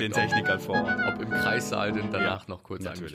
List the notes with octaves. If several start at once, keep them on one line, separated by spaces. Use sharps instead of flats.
F1 F2 D3 G#5
G#5
F#5
A1 A2 G#3 B3 F4 G#5
F#5
F#5
F5
D3 G#3 B3 F#5
A1 A2 G#3
F5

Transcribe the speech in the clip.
Mit den Technikern vor Ort. Ob im Kreissaal denn danach ja, noch kurz natürlich.